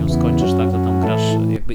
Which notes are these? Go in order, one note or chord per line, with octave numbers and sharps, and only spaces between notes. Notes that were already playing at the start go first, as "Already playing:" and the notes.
Already playing: E2 C#3 E3
B3 E4
F#2 F#3 C#4 F#4
C#4 F#4
A2 E3 E4 A4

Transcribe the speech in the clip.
ją skończysz, tak, to tam grasz jakby